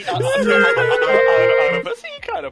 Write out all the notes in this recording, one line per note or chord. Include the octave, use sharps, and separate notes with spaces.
B2
G#3 G#4 A#4
B2 A4 B4
B4
G#3 A#4 C5
A#2
F3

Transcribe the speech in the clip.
A, a, a Ana foi assim, cara.